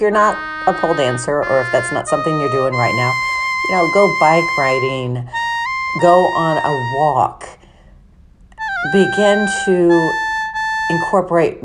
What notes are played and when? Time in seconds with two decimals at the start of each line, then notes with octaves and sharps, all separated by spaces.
0.12 D#4
1.42 F4
2.07 D#5
2.73 C6
5.34 A#5
5.66 C6
5.99 A#5
8.59 A5
8.69 G5
8.77 F5
8.86 G5
9.90 A5
10.55 A5